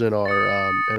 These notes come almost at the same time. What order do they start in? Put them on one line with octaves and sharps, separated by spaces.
A6 C#7 D#6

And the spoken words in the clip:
and our um, and